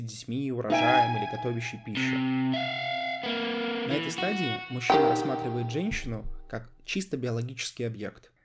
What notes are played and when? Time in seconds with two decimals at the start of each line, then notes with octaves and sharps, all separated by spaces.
0.70 D#4 E5 G5 G#5 G#6
1.97 C3
2.54 E5 F5
3.23 A#3 B3
3.91 E3
4.18 F#4
4.90 D#3 G4 G5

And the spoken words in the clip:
детьми, урожаем или готовящей пищу. На этой стадии мужчина рассматривает женщину как чисто биологический объект.